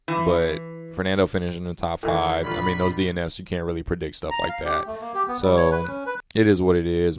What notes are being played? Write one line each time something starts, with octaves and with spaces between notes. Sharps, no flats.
E3
D#3 E3 A3
A#1 F4 B5
A#5
F5
G4
A3
A#3
G4
B3
G3
C#5
B4
C#4
B4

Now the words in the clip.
but Fernando finished in the top five. I mean, those DNFs you can't really predict stuff like that. So it is what it is.